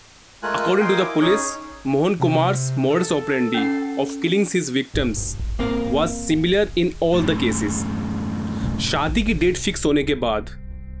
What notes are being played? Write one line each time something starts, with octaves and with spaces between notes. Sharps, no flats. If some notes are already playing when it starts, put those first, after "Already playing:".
G#3 A3 F4 A#4 G#5 F#6
A#4 D#5 F5 G5 G#5 C6
E4 D6
C#4 D#4 G#4 C#5
C3
A4
C#4 F#5
A#3 C4 A#4 F5
F#2 A2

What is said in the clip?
According to the police Mohan Kumar's modus operandi of killings his victims was similar in all the cases शादी की डेट फिक्स होने के बाद